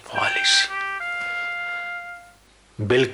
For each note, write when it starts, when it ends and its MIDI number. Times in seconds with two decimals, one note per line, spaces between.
0.15 0.64 79
0.69 1.00 67
1.01 2.37 77